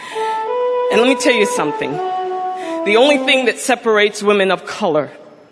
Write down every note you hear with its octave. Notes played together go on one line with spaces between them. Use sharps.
A4
B4
B4
A4
F#4
F#4
E4
C4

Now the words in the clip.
And let me tell you something. The only thing that separates women of color